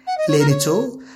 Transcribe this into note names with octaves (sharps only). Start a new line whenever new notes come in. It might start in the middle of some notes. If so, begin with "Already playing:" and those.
F#5
D#5
C#5
A#4
C#5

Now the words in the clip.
లేనిచో